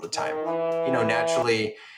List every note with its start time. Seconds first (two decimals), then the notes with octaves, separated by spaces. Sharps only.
0.14 D#3
0.43 E3